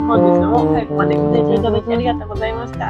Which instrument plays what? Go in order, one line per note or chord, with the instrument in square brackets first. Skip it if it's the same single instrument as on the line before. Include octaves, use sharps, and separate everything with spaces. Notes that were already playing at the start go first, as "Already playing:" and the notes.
Already playing: [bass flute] D4
[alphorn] F3
D#3
D3
[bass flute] F3
G3
G#3
A#3
D4